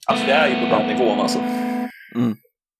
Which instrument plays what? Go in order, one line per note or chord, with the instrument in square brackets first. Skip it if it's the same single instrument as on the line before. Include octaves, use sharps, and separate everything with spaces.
[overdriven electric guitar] A3 B3